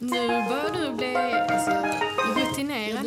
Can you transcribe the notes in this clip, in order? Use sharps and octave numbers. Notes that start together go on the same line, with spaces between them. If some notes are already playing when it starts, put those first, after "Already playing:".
F4 C6
F4 G#5
A#4
G#4
D#4
G#4
C5 F5
D#4 F5
D#4 F5
D#4 F5
D#4 G#5
G#4 A#5
C5 D#6
D#4 C6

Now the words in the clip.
Nu börjar du bli alltså jag, jag, rutinerad.